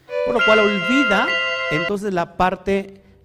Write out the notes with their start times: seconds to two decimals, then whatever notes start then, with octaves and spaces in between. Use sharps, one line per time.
0.10 B4 D5
0.39 C5 E5 F6 C7 F7
0.83 C5 E5
1.27 F6 B6 F7